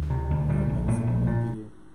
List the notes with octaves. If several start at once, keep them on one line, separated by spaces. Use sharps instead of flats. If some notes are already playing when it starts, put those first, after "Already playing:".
Already playing: D2
C3
D2
A#2 G3
A#1
A#2 A3
A#1
A#2